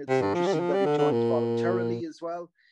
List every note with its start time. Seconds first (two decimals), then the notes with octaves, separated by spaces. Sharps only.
0.09 C3
0.22 G2
0.34 F3
0.47 G3
0.53 D#3
0.60 F3
0.73 G3
0.85 D3
0.98 D3
1.12 A#2